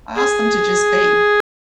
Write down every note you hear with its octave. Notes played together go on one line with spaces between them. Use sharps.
G#4